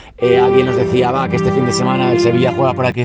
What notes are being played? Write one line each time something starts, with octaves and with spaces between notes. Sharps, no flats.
F2 E3 G3 G4
G2 E3 G3 G4
F4
G2 F3